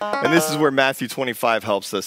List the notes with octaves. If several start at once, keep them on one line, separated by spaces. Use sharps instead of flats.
G#3
C#4
F4
D#3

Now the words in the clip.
And this is where Matthew 25 helps us.